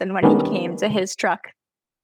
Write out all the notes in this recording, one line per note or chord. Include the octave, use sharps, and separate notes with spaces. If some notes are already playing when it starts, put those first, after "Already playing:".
D#3 G3 B3 C#4 D4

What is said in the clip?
And when he came to his truck,